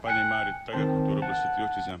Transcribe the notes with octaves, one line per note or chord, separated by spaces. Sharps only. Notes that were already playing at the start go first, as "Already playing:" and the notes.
G5 G#5 F#6 C#7
D#3 C4 C5 A5
F#5 A5